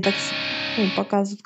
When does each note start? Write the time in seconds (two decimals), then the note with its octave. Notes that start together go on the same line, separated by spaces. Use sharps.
0.04 C#4 D#4